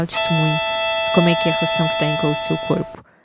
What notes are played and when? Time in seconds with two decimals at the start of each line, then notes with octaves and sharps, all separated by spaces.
0.13 E5 A5